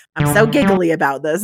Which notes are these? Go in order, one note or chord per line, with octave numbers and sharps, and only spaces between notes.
D3
G3